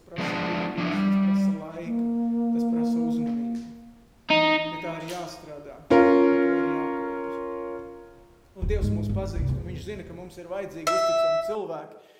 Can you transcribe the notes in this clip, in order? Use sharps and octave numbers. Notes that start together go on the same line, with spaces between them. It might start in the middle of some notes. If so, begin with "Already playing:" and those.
F3 G#3 B3 D4
F3 D4 E4
G3
A#3
E3 D#4
C#4 F4 A#4
D#1 F#2
G#2 G#3
G1
F#2 C3
E2
E5